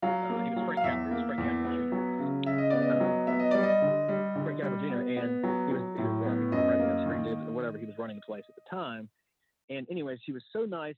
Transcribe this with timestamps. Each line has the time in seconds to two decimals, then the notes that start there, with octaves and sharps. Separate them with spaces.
0.02 F#3 F5
0.30 A#3
0.56 F#3
0.77 F5
0.84 E2 E5
1.11 A#3
1.38 E2
1.65 B3
1.92 F#3
2.19 C#3
2.46 C#3 E5
2.58 D#5
2.70 B3 D5
2.82 D#5
3.00 F#3
3.27 B3 E5
3.39 D#5
3.51 G3 D5
3.63 D#5
3.82 D3
4.08 G3
4.36 D3
4.62 G3
4.90 B3
5.17 B3
5.43 F#3
5.71 F#3
5.98 A2
6.25 B3
6.52 F#2 D#5
6.79 A#3
7.06 D#3